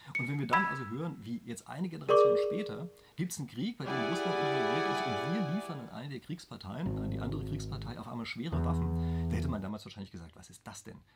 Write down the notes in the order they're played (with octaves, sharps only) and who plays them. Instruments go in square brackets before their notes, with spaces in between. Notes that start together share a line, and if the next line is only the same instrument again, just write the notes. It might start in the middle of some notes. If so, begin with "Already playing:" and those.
[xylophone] C#7
B5 E6 G#6 B6
G#4 A#4 D5 C#6 D6
[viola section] G3 E4 G#4 D5 F#5 G#5
[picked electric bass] G#1
E2